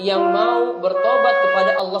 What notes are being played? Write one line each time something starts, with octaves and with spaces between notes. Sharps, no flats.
F4
C#5